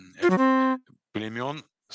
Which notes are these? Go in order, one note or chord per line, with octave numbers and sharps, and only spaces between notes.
F4
F#3
C4